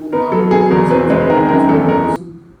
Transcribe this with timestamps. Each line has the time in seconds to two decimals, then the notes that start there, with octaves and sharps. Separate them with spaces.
0.12 B3 A#4
0.32 F#3 A4
0.51 B2 G#4
0.70 E2 A#4
0.90 C4 B4
1.10 G#3 B4
1.30 D#3 A#4
1.49 F#2 A#4
1.69 E2 A4
1.88 G#3 A#4